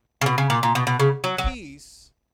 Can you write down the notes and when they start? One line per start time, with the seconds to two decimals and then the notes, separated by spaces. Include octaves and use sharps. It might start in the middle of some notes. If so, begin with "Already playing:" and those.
0.21 C#3
0.26 B2
0.38 C#3
0.50 A#2
0.63 A#2
0.75 B2
0.87 B2
1.00 C#3
1.24 F#3
1.38 F#3